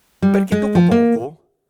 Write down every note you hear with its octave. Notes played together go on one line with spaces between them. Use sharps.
G3
G#3
F3
A#3